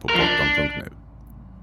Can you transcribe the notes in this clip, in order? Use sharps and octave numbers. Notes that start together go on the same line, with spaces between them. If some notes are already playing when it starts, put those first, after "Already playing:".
A#4
F3
D4